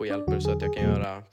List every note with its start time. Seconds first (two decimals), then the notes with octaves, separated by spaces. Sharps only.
0.10 D4 D5
0.27 E2 D3 F#3 F#4
0.45 G#4
0.62 G#4
0.78 E2 B2 F#3 A3 G#4